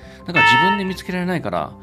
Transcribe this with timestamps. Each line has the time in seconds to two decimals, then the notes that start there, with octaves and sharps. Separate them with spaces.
0.36 A4 A#5